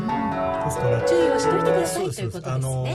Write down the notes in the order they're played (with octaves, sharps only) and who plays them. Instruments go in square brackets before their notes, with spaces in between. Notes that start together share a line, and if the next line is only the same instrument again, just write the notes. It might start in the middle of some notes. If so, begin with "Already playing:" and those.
Already playing: [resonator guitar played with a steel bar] F#3
[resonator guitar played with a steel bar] C#3 [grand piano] A5
[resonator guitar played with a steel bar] F#3 [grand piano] E5
[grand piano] B5
[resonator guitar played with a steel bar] A2
[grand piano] A5
[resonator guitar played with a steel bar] F#3 [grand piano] B4
[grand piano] C#5
B4
[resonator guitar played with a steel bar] A2 [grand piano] C#5
[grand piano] B4
[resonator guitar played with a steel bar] C#4 [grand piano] A4
[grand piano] A4
[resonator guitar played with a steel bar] E3 [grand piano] A4
[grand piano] B4
[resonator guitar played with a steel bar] F#3 [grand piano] C#5